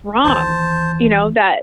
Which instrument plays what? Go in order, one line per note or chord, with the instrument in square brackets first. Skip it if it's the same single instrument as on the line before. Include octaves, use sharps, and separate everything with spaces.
[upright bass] D#2 E3 [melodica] C5 A5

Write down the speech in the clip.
wrong you know that